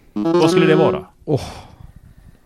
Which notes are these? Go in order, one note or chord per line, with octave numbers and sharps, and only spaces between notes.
G#2
E3
F3
E3
F#3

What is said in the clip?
Vad skulle det vara? Oh.